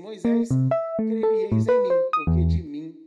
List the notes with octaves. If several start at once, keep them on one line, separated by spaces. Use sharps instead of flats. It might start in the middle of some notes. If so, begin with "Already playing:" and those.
A#3
C3
E5
A3
A4
A2
B4
C5
D#6
E2